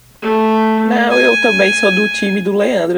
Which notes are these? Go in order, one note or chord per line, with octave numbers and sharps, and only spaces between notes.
A3
G#5